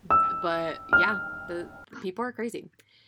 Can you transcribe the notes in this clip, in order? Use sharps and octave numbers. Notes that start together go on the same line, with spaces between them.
E6
F6